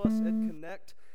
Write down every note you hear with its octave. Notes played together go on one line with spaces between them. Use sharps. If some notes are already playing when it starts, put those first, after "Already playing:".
A3